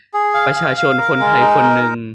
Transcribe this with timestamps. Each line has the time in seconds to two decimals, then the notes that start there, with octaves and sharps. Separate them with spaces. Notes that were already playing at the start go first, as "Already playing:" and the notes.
0.14 G#4
0.34 F5
0.56 F5
0.78 F5
0.98 A#4
1.20 G#3
1.41 D#4
1.62 A#4